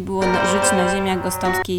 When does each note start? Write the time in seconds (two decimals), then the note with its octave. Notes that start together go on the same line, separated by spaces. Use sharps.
0.21 G3 A#4
0.34 C5
0.44 A#4
0.62 C5
1.04 F#3
1.45 F#4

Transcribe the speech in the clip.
było żyć na ziemiach gostomskiej